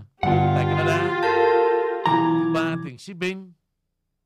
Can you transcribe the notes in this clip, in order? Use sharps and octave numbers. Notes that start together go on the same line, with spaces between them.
G2 D3 B3 F4 G4 F#5
A4 A#4 A5 G6 A#6
B1 E3 A#5 D6 G#6